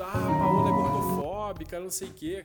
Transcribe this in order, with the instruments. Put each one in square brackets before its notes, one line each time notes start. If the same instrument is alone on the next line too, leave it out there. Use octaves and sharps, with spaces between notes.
[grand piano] F#2
D#3 A#5
F#3 B5
F#2
A#3 B5
C#3
F#3